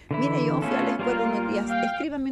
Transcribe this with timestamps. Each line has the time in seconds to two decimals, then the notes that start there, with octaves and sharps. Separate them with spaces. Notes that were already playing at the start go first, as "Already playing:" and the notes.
0.11 D3 E3 E4
0.62 A3 B3 C#4 F4 A4
0.99 G3 A#3 F4 A#4
1.67 F5 G5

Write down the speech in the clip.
mire, yo fui a la escuela unos días, escríbame